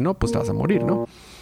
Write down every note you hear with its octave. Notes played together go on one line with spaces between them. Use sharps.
A#3
A#2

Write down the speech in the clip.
no, pues te vas a morir, ¿no?